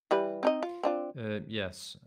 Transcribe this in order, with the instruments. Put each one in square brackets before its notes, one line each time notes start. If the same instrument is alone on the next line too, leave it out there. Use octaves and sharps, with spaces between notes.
[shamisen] E3 G3 B4
C4 D#4 D#5
F4
C4 D4 F4